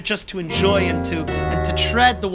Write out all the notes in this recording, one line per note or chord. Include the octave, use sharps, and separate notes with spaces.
F2 G3 A#3
D#2 F#4 E5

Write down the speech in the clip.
just to enjoy and to and to tread the